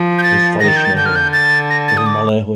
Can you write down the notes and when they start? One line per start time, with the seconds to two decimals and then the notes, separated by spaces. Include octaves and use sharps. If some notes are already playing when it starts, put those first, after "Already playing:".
Already playing: F3
0.18 G6
0.23 A6
0.60 D#3 A#6
0.68 A6
0.77 G6
0.85 A6
0.96 D3 G6
1.06 F6
1.16 G6
1.33 A6
1.70 A#6
1.88 A6
1.97 D#6
2.06 D6